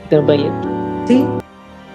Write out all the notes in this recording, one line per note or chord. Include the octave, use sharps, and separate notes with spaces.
A2 F#3 B3 D4
C#4
A2 F#3 B3 D4
A2 F#3 B3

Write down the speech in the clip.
Tem um banheiro. Sim.